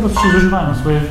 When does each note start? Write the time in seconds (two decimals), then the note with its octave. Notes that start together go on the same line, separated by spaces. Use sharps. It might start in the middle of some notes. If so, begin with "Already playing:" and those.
0.16 C6
0.23 A6
0.29 F#6